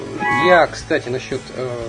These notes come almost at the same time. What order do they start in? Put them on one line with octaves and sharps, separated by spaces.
G#5 B5 C#6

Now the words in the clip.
Я, кстати, насчет,